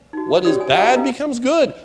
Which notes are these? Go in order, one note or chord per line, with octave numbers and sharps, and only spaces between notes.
D#4 F#4
C#4 F#4 G4 C#5 D5 D#6
G#5
D#5 F5 A#5 D#6
C#4 B4 A#5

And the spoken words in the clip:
What is bad becomes good.